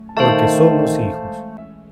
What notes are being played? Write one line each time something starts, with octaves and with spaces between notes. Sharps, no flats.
D#3 A3 C5 F5 A5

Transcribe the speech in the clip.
porque somos hijos.